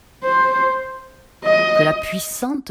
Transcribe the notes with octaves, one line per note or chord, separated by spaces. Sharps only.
C5
D#5